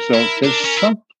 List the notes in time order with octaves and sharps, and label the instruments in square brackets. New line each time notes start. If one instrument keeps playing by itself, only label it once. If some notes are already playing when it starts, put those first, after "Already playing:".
Already playing: [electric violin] A#4
[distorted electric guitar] E4
[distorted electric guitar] D4 [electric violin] A#4
[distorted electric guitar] C#4
E4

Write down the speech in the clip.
So there's some